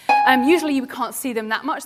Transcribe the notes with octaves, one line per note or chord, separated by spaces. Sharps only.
G#5